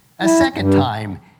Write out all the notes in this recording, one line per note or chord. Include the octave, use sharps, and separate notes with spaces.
E4
G2